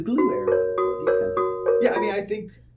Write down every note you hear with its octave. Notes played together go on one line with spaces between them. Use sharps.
F#4
A#4 C#5
F#4 D#6
A#4 C#5 E6
F#4 D#6
A#4 C#5
F4